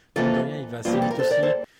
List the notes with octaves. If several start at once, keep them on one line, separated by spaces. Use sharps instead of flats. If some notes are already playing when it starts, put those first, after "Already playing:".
F2 E3 A#3 F4 A4
G2 F3 A#3 F4
G4
A4
A#4
A4 C5
A#4 D5
A4 C5